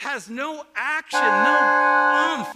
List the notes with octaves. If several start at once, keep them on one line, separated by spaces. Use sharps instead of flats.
D4 C5 F#5 G#5